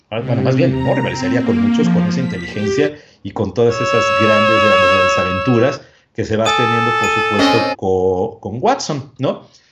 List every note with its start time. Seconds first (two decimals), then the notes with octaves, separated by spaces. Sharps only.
0.18 C3
0.70 A#5
1.10 C4
1.39 A#3
1.78 F3
2.18 B6
2.51 G4
3.74 C#5 E6
6.45 A4 G#5 D#6 D#7
7.04 D#7
7.39 C4 C#4 D#5